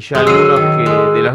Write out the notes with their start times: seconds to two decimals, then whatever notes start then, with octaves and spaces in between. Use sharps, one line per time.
0.15 G#3
0.26 F#3 E6 C7 D#7
0.56 D#3
0.86 G#3